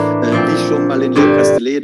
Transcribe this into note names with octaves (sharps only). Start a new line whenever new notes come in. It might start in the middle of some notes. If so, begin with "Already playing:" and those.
Already playing: A2 E3 A#3 D4
A#2 F3 C4
G2 D3 G3